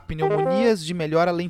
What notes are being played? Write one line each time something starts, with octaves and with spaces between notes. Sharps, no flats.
G4
G#3
G4
C4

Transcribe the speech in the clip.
Pneumonias de melhora